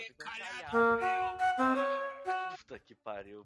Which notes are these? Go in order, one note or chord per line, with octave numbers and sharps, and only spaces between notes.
A#3
F#4
F#5
C4
C#5
F#4